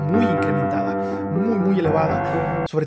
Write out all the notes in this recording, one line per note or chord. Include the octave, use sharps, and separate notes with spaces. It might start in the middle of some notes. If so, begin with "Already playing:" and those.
Already playing: G2 G3
G2
G2
G2
G2
G2
G3
E3
G1
G1
E3